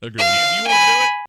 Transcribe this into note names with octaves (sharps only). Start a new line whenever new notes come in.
F5
G#5 B5